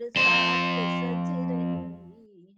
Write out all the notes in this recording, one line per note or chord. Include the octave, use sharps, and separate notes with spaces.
F2 C5